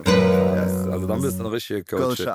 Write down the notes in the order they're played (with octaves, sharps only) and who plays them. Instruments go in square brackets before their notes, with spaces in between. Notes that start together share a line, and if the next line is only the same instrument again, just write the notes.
[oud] F#2 A#4 B4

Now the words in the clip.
Auf jeden Ja, Fall. das, also dann bist du eine richtige Kölsche Kölsche.